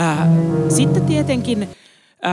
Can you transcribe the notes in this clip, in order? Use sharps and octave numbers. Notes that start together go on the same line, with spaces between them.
F#2 C#3 E3
D#3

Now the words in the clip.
Sitten tietenkin